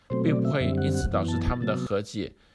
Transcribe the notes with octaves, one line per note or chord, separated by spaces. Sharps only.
B2 F#3 A3 C4 C5
D5
E5
F#2 D3 G3 C4 E5
F#5
F#5
F#2 E3 B3
A5
A5
C3 F#3 B3 A5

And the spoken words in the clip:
并不会因此导致他们的和解，